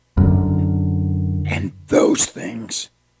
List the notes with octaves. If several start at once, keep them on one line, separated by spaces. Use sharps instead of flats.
F#2 D3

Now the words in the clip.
And those things